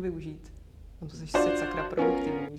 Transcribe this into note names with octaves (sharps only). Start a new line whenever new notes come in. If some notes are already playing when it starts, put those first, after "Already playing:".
D4 F4 F#4 C5 D5
B3 C#4 F4 A#4